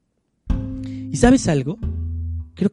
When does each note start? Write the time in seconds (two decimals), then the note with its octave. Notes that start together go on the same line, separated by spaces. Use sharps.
0.50 G#2 C4
1.24 A3
1.83 E2